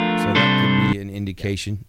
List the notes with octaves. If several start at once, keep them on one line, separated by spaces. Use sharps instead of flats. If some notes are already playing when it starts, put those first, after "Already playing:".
Already playing: F3 A3 D4 F4 A#4
C3 G3 D4 A4 C5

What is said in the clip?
so that could be an indication.